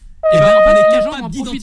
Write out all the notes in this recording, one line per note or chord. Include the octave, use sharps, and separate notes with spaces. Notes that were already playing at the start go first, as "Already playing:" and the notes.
D#5